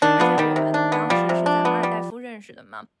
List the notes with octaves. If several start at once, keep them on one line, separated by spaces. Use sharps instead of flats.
D#3 D4
F3 B3
D#3 G3
C3
D4
B3
F3 G3
C3
D4
B3
G3